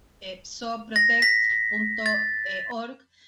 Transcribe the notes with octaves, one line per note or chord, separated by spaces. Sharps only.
A#6
B6
A6